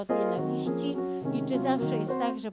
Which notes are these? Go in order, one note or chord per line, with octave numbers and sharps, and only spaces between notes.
A#3 F4 G#4 C5 D#5
D#3 F#3 C4 F#4
F3 A#3 C#4 G#4
F#3 C#4 F#4
C3 D#3 G#3 C#4
C3 F#3 C#4 F4
D#3 F#3 A#3
C4 F#4 C5